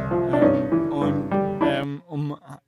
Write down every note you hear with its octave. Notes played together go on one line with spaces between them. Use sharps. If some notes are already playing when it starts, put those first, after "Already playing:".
Already playing: C2
F3
D4
G2 C#4 D#4
E3
G2
G3
D4 E4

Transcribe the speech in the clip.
Ähm, und ähm, um